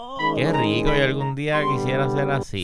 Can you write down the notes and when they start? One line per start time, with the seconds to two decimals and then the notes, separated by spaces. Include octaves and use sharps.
0.19 D#3 G#3 C#4 B5
0.53 A#5
0.86 B5
1.20 A#5
1.53 D3 G3 B3 C6